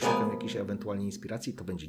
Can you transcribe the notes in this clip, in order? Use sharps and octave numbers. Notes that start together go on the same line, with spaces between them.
B2 F3 G#3 A#3 B3 G#5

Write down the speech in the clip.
szukam jakiejś ewentualnie inspiracji, to będzie